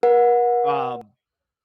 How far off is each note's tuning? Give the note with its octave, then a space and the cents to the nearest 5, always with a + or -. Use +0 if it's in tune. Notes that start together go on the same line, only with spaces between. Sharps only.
A#4 +45 F#5 -25